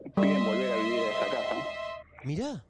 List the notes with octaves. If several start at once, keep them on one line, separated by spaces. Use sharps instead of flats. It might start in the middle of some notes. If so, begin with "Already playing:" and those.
G3 D#5 E5 C6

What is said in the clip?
piden volver a vivir a esa casa, Mirá.